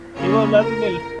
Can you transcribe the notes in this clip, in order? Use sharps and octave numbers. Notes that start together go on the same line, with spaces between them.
C#3 A#3 C#4 C#5
A#4